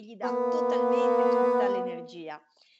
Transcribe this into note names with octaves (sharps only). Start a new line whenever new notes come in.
A#3 B3